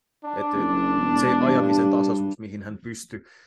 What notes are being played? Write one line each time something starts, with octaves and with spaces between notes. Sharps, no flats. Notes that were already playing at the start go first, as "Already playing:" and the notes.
D4
F#1
E1
G2